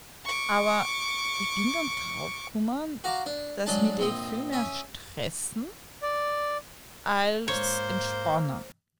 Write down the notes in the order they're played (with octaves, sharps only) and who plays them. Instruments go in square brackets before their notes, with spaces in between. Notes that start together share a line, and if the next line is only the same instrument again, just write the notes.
[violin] C#6 D6
[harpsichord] F#4 F5 A#5 D6
D4
F#3 G#3 D4 D5 A5
A#1 C4 D#5
C#4 E5 D#6
[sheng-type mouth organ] D5
[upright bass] G#2 [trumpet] A#3 [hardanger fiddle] C5 [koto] C#5